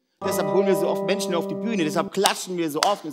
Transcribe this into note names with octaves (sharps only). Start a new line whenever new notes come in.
G3 D#5 B5